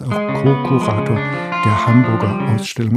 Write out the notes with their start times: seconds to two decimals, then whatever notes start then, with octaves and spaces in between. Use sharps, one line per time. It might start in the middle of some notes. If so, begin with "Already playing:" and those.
0.11 G#3
0.29 C#3
0.46 B3
0.65 F3
0.81 G#3
0.98 C#3
1.16 D4
1.34 F3
1.52 F4
1.69 A3
1.87 D4
2.04 F3
2.22 G3
2.40 C#3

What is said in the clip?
auch Co-Kurator der Hamburger Ausstellung